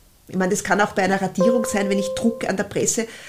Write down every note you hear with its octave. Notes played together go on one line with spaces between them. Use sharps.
C5